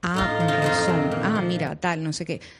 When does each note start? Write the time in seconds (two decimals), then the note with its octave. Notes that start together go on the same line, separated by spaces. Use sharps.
0.14 A2 D#4 F4
0.40 F3
0.48 D#4 F4
0.62 F2 D#4 F4
0.88 C3 D#3
1.11 A#2
1.35 F3